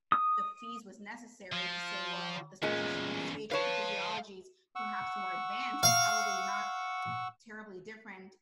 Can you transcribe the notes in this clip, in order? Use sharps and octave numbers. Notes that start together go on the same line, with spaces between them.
D#6
F3
E2 A#2 G#3 C#4
B4 C#5 F5 A5
F#5 C#6 E6
F5